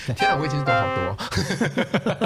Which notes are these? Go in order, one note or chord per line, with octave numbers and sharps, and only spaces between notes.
C4 G4 G5
C4 G4 F5